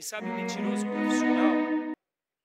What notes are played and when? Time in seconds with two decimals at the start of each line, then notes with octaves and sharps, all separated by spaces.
0.17 F#3 A#3
0.55 G#3 B3
0.92 B3 D#4